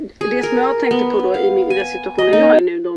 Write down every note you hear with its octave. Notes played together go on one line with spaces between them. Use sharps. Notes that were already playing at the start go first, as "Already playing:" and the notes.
G#4
A#4
B3
F5
G#5
D#5
D#4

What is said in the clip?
det som jag tänkte på då i, min, i den situationen jag är nu då